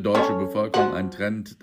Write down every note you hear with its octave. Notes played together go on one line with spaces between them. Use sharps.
C#4 A4 C#5
F3 F#4 F#5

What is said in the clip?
deutsche Bevölkerung einen Trend,